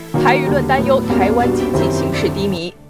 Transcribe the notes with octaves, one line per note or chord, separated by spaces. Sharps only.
D#3 F#3 A#3 D#4 F#4
D#2 D3 G3
A2 F#3 B3
E2 B2 G3 A#3 C#4
A#2 G3 B3 D4 F#4
F#2 D#3 G3 C4 E4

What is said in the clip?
台舆论担忧台湾经济形势低迷。